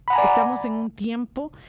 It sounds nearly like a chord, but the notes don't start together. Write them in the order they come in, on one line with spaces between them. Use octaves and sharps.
B5 F#5 A#5 G#5 D5